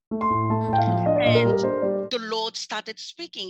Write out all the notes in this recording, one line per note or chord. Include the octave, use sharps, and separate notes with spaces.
A3
C6
A2
A3 A5
A2 G5
F5
F3
D4 D#5
D5
A#2 D#5
A#4
G3
A#4
D4 C5
G3 D5